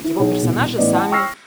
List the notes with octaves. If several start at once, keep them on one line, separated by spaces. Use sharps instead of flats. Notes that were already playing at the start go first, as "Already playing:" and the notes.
E4
B1 G#4
D#1 C2 B2
A1 E3 B3 D5 D#5
F#5 A5
G5 C#6 E6 F6 A#6 C7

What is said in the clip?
Его персонажи сами